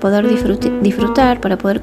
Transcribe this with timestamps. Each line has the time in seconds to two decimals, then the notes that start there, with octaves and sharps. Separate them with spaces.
0.23 B3
0.61 B3
0.98 A#3